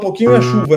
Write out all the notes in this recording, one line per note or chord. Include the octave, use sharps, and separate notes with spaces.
B2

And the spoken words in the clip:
pouquinho é a chuva,